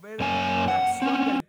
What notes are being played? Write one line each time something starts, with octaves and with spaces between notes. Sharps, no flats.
F#2 A#3 C#4 G#5
F#5
C4 C#4